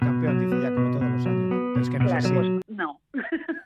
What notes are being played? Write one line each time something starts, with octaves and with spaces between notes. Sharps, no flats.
B2
F#3
B3
B2
B2
F#3
B3
B2
B2
F#3